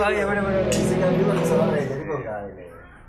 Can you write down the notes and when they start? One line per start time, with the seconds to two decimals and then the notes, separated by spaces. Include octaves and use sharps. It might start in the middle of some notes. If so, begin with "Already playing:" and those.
0.22 B2 E3 F#3 G#3